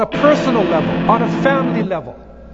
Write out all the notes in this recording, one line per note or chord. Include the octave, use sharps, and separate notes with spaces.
E3 F3 A3 C4 E4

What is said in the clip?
a personal level, on a family level,